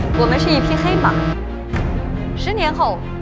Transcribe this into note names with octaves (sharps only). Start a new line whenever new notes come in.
D#3 E3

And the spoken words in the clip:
我们是一匹黑马；十年后，